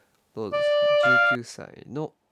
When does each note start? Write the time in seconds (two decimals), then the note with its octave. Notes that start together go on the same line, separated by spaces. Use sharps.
0.53 D5
1.03 F5